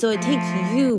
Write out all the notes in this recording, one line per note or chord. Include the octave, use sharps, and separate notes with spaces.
F3 A3